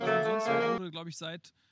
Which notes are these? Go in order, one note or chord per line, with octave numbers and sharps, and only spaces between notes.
C#3 F#3 A3 A#3
A3
C#3 F3 G#3 A#3
A#3